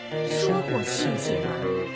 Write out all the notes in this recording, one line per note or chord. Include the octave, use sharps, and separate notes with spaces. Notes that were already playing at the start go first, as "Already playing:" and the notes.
D#3
D#3
C#3
B2
B2
B2
C#3
D#3
B2
F#2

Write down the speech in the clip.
说过谢谢吗？